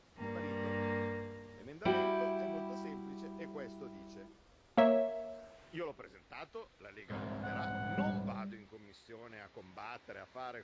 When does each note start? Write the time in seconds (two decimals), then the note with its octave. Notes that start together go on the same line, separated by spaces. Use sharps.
0.17 G2 A#3
1.85 G3 E4 F#4 G4
4.77 A#3 C#5 E5
7.10 C2 G#2
7.44 F#5
7.98 G3